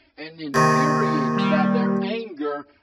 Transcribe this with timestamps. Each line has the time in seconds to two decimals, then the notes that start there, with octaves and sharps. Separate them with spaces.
0.54 C3 D#3 A#3
1.37 G3